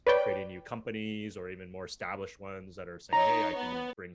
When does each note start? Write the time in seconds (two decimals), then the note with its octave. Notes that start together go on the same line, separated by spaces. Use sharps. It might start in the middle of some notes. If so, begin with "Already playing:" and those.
0.07 B4 C#5 D5 G5
3.13 D#4 C#5 A#5
3.55 B3